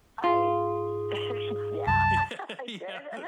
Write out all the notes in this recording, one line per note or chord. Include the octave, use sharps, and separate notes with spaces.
G#2 F4 G#4
C2 F#2 A5